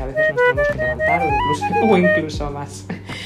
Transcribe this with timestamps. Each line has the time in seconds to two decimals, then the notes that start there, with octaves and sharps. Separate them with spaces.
0.15 D#5
0.36 B4
0.57 D5
0.78 D#5
0.99 D#5
1.09 F5
1.19 G5
1.30 G#5
1.40 B5
1.61 G#5
1.71 G#5
1.82 G5
2.02 D#5